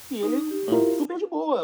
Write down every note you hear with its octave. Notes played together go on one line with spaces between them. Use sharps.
D#4
G4
E4 F4 A#4